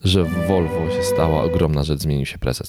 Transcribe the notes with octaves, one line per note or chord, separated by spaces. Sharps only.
G2 G3 B3 D5
B4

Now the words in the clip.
że w Volvo się stała ogromna rzecz, zmienił się prezes.